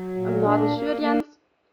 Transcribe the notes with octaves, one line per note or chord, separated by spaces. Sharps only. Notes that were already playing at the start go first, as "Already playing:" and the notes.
Already playing: F#3
A#2
D4
A#3
A#3